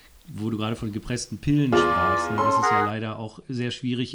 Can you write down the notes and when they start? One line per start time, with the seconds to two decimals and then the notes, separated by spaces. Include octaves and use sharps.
1.72 E2 F4 G#4 D5
2.38 C#4 A4 C6
2.62 G#4 A#4 F#5